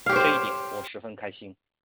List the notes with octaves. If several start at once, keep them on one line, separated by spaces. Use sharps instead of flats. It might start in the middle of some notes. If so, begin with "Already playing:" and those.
G4 C5 C#5 F5